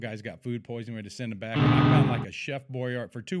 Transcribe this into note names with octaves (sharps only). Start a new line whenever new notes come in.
B2 D3 G#3